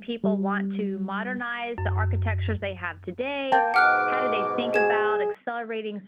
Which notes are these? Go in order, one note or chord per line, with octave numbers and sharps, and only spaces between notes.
G3
F#2
A#3 G5 A5
G#2 B2 F#5 D6 F6 F#6
G#4 G#6 E7